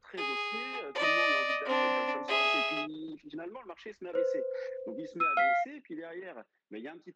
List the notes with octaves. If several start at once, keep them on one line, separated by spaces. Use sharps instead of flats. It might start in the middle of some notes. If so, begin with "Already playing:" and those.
G#4
D5 D#5
C4 D4
G#4 E5
B4 C5
E6 D#7
F5 F6 B6